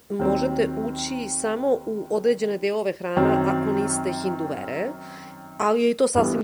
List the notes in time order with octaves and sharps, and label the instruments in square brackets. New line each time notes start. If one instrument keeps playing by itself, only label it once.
[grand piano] D#2 D#3 F#3 C4
F#2 D#3 F#3 C4
G1 G2 E3 G3 B3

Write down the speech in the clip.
možete ući samo u određene delove hrama ako niste hindu vere, ali je i to sasvim